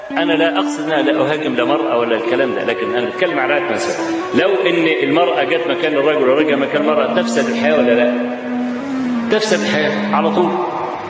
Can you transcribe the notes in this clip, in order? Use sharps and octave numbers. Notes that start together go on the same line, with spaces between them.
C#4
D4
D#4
E4
F4
F#4
F4
E4
E4
F#4
F#4
F#4
F4
G4
F#4
F#4
F4
F4
D#4
B3
A#3
G#3
A#3
A#3
A#3
B3
C#4
C4
B3
A#3
A3
A3
G#3
G#3
G3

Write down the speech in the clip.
أنا لا أقصد أنها لا أهاجم لا مرأة ولا الكلام ده لكن أنا بتكلم عن رعاية نساء لو إن المرأة جت مكان الرجل والرجل مكان المرأة تفسد الحياة ولا لا؟ تفسد الحياة على طول.